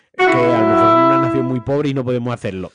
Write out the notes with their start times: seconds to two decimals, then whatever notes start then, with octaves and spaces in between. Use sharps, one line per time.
0.19 F#4
0.26 C#3 E4
0.55 F#3